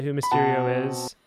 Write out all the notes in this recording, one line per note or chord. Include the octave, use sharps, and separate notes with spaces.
B5
B2 F#5 A5
C4